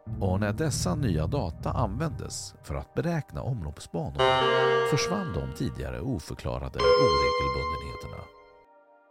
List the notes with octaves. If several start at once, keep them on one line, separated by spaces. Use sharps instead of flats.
F1 B1 A2
A#1 D#2
G1 C2
C3
A#3
G#4 B4 C6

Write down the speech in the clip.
Och när dessa nya data användes för att beräkna omloppsbanorna försvann de tidigare oförklarade oregelbundenheterna.